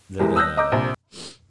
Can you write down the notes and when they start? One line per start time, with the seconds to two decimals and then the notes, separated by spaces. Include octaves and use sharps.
0.19 E1 E3 G#3 G4 A#4
0.36 D#6 E6 F#6 G6 A#6
0.57 D#5 A#5 D6 G6
0.72 A#1 C3